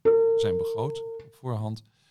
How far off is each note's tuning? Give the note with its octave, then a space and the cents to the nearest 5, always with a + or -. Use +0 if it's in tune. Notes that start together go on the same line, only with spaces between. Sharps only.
A#4 -40